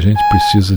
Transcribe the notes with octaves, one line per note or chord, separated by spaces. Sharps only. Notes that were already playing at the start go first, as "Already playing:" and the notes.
G#5